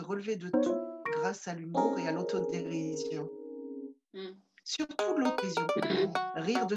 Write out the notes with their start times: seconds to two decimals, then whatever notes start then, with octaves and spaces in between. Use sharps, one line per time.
0.53 B3 D#4 C5 C#5
0.66 E4 F4 C#5
1.05 A#4 C#6 A#6 D7
1.74 C4 C#4 D#4 G#4 A#4
4.99 G#3
5.25 D#4
5.38 B4
5.57 A#4
5.69 D5
5.82 E4
6.15 F#4
6.55 F#3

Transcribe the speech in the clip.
relever de tout grâce à l'humour et à l'autodérision. Hmm. surtout l'autovision. Rire de